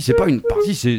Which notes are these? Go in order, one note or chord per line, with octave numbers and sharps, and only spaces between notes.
A#4
A#4
G#4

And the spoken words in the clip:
c'est pas une partie, c'est